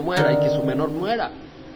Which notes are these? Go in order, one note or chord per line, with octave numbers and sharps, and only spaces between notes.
D3 D#3 D#4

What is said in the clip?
muera y que su menor muera?